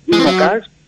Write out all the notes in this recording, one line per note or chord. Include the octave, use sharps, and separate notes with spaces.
G#3
C4
F#3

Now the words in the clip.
Η ΜΟΚΑΣ